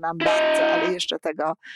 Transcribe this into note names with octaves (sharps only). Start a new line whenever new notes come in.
E4 D#5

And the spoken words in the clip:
nam bardzo, ale jeszcze tego